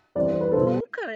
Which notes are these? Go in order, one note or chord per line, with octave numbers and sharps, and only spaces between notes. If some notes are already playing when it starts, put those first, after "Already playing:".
E3 G3 C4 D5
C5
B4
B2 G3 B3 A4 C5